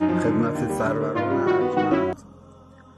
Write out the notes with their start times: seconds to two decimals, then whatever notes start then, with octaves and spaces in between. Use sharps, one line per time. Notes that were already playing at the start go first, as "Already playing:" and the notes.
Already playing: F#2 D#4
0.09 F3
0.24 D3
0.40 A#3
0.55 D#2
0.69 G3
0.85 D3
1.00 A#3
1.15 G#2 F4
1.30 G3
1.46 D#3 F#4
1.61 B3
1.76 D#3 F#4
1.91 C#4 E4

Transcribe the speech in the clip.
خدمت سروران ارجمند.